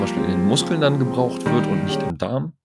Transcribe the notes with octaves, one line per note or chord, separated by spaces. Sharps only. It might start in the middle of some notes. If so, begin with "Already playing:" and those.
Already playing: F3 G3 A#3
G#3 C4
F3
G#3 C4
A#2 D#3 G3
G#3 C#4 G4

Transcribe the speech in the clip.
Beispiel in den Muskeln dann gebraucht wird und nicht im Darm.